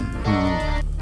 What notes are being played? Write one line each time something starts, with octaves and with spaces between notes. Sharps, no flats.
D4 A4 D#5 F#5 A#5 C#6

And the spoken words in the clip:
うん。